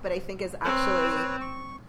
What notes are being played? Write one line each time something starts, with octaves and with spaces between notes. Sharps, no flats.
C4 B4 C#5
C#6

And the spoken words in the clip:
but I think is actually